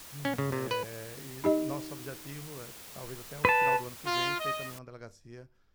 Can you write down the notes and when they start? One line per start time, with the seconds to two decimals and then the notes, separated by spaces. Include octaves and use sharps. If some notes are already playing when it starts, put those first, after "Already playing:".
0.25 C#4
0.38 C#3
0.52 C3
0.71 B4
1.44 D#4 G4 D#5
3.45 B4 A5
4.06 F4
4.39 D#5